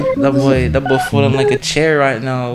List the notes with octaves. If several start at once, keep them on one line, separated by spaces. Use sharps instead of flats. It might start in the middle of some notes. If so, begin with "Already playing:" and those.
C5
C#4
D#2
F#5
A2
G#4